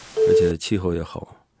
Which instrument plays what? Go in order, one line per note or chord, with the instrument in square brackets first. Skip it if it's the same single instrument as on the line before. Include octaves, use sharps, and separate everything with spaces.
[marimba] A4